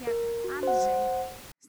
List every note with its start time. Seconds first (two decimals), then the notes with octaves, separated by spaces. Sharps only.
0.07 A#4
0.44 F#4
0.63 C5 F#5